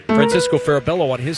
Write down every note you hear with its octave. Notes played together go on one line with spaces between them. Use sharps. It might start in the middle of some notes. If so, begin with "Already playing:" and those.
A3
A#4
B4